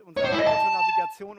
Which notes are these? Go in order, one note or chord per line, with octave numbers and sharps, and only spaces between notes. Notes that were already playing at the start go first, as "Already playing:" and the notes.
C#5
C5
E4
D#5
A5